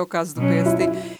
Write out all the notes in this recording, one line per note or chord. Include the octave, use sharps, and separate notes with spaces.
B2 F#3 C#4
E4
E4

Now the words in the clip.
o caso do PSD.